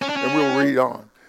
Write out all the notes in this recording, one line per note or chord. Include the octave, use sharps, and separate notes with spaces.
C#4
D4
C#4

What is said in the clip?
and we'll read on.